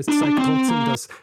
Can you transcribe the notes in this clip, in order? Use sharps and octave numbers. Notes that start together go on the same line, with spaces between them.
D4
D4
C4
A#3